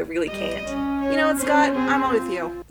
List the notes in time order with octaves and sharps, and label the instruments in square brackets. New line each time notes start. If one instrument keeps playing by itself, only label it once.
[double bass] G3 [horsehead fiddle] D#5
[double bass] C#4
[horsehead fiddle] C#5
[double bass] C#4 [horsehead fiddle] C5
[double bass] C4 [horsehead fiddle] G#4
[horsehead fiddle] F4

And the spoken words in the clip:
really can't. You know what, Scott? I'm all with you.